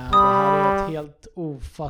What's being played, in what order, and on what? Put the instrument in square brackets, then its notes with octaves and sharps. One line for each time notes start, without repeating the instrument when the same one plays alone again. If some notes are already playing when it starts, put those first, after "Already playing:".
[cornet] G3 [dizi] B5 [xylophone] D#6